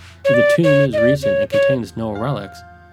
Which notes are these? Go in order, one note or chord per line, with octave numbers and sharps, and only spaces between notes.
C#5
D5
C#5
D#5
D5
C#5
C#5